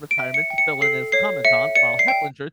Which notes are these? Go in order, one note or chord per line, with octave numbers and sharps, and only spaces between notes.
D7
E5
C#7
G5
C#7
A4 C7
C#5 C7
E5 C#7
D5 C#7
C7
G5